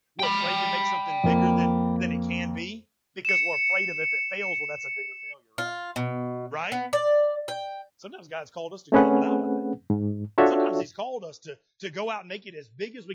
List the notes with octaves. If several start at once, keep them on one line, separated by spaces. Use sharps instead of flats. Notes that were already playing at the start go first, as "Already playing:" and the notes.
G5 B5
F2 A#3
C#7 E7
F4
B2
B3
D5
G5
A3 C4 C#4 G#4 B4 F#5
G#2
D4 F4 F#4 A4 C#5 E5